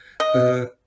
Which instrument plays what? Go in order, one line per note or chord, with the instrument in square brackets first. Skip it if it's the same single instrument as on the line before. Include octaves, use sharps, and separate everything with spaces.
[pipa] D#5